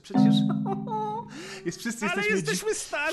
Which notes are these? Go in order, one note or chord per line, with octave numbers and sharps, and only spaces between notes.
D3 E3 G#3 C4